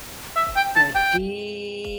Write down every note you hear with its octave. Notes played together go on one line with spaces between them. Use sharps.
E5
G5
A5
G5